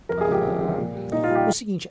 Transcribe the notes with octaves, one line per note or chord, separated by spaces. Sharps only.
F2 A#4
G#4
C#3 F3 G#3 G4
F2
C#3 F3 G#3
A#2
G3
A#2 D#4
F4
G3
G4